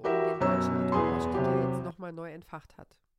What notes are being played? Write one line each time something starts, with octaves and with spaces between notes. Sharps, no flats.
E4 F#4 G4 A#4 E5
F#2 B2 C#4 A#5 E6
E2 B3 G#4 G#5 C6
C3 F#3 G4